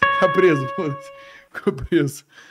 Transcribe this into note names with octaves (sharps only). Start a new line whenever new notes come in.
C#5